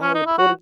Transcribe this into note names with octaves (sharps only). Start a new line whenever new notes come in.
C#4
D#4
E4
F#4